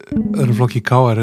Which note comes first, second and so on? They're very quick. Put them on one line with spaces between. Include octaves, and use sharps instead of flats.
D4 A3 B3 G#3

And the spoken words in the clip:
öðrum flokki í K.R.